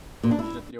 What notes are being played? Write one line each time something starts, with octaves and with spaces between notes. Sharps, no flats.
A#2
D4
E4